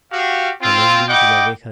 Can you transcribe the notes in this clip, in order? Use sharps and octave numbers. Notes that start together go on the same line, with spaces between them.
F#4 G4 F5
C4 F4
E4 D#5 F#5 G5 D6